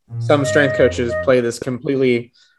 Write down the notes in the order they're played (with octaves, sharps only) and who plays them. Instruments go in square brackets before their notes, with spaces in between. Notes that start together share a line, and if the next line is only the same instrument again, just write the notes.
[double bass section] A#2
[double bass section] G#2 [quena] D#5
[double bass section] F2
[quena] D#5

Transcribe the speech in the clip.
some strength coaches play this completely